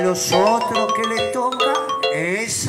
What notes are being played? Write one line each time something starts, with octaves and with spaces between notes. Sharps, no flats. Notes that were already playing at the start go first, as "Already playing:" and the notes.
Already playing: B4 E5 G5
B4 E5 G5 G#5
A#5
B5
G#4 C5 F5 C#6
C#6
D6
G#4 C5 F5
E6
A4 C5 F5 D#6
D6
C#6
A4 C5 F5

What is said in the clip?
los otros que les toca es